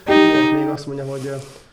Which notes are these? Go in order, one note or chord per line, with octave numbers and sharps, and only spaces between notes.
D#4 G4